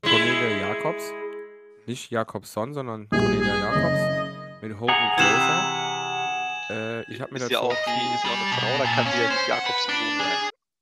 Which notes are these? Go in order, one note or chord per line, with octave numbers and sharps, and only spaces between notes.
G#3 E4
A#1 G3 G#4
G#4
F#1 C#4 D#5
G#4 F#5 A#5
C3 E3 G#6 E7 F#7
D#5
G#4
G3
B2
A#2
C#4
C5
F#5
B4
D4
G#4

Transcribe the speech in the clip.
Cornelia Jacobs. Nicht Jakobsson, sondern Cornelia Jacobs mit Hold Me Closer. Äh, ich habe mir ist ja auch die, ist ja auch eine Frau, da kann sie ja nicht Jakobs Sohn sein.